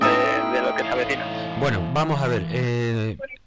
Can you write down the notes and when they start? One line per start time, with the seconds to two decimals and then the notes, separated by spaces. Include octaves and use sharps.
0.01 A2 C#4 D#4 E5 G5 A5 A#5 D#6
0.82 E3 F5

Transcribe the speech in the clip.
de, de lo que se avecina. Bueno, vamos a ver. eh,